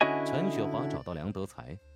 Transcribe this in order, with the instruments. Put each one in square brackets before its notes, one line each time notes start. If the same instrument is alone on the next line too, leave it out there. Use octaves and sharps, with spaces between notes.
[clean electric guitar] D3 C#4 E4 F#4 D#5 G#5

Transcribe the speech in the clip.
陈雪华找到梁德才，